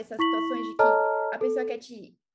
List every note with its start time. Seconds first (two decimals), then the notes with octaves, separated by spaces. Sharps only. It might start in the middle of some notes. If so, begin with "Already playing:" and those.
0.19 E4 C#6 B6 F#7
0.79 A4 C#5 D#5 A5 A#5 F6
1.41 A4